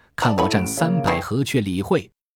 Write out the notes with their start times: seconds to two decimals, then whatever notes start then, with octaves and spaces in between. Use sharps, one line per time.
0.22 D5 A5 A#5
0.38 E4 A4 C#5 G#5 B5
0.53 A1 A2 D7
0.77 C#3 A#3
1.07 E3 A3 E4 G5 G#5 C7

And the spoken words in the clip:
看我战三百合，却理会。